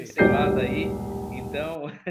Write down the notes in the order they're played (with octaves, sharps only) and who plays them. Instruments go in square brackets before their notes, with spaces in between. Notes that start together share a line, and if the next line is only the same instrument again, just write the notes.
[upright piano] D#1 B1 G#2 G4 G6 C7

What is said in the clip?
pincelada aí, então, o